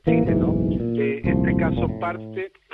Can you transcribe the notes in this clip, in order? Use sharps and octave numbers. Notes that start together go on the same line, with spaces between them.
A1 E3 A#3
F#1 B1 G#2 E3
A#2
D#1 C2 F3
F1 A#2
A2